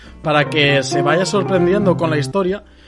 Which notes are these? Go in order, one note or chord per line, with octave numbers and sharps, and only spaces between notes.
D#3
C5
C3 A#4
F4
C3 G4
D#3 F4
D#3 C5
A#4
C3 G#4
G4
F3 F4
C3
C3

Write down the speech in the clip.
para que se vaya sorprendiendo con la historia.